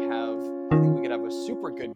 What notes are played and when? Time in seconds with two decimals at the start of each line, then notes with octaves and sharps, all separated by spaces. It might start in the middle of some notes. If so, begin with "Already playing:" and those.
Already playing: C#4 F4
0.71 D#3 C#4 F4